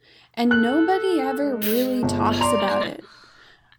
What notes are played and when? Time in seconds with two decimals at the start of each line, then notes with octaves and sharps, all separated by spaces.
0.51 A4 F#6 F#7
1.43 G#3
2.03 G1
2.41 D5 A#5 C6 F7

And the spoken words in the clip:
And nobody ever really talks about it.